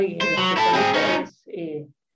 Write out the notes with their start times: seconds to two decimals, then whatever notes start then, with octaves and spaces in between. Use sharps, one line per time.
0.21 C5
0.37 F#3
0.57 E4 A4
0.73 C4 G#4
0.94 C#4 D#4